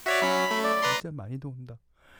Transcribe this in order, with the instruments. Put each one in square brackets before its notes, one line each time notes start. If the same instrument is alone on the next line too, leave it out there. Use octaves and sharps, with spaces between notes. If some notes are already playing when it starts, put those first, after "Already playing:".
[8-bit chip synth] F#4 C#5 D5 [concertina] E5
[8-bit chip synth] F#3 C#4 [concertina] B5
[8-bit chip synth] A3
[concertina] D5
[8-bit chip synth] B4 A#5 C6